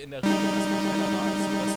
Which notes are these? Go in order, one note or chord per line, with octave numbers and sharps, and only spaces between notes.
G3 D#4